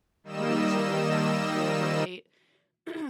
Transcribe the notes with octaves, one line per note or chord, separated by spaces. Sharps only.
D#3 G3 A#3 D#5 E6 E7